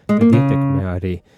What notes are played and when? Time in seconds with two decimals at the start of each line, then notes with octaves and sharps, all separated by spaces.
0.09 G#3
0.21 A#3
0.33 C#3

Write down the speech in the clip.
ietekmē arī